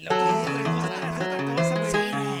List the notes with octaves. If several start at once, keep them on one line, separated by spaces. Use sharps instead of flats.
F#3 A4
E2
C#3
E2
F#3
E2
F#3
C#3
E3 C5
G#3
G#3 G#4
C#3